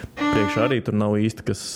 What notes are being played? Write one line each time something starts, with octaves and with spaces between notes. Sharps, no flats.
D4